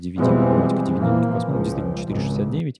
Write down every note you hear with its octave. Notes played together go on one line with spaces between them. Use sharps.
B2 E3 F3 G3 G#3 C4
A#2 E3 F3 A#3
C#2 F3
G#1 C#2